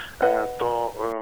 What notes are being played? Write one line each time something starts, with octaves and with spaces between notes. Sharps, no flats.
B4 D#5 F#5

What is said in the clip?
e, to